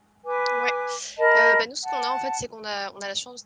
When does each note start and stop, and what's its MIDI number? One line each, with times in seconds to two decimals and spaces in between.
0.24 0.93 71
0.24 0.93 80
0.24 0.93 86
1.17 1.57 70
1.17 1.57 75
1.17 1.57 81
1.17 1.57 83
1.83 2.38 78
1.83 2.38 81